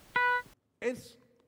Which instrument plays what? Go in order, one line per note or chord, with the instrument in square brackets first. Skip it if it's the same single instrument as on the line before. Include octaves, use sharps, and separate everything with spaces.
[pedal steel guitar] B4